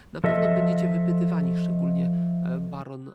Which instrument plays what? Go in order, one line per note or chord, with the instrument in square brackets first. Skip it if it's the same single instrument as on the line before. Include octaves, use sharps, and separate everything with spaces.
[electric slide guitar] F3 A4 D#5 E5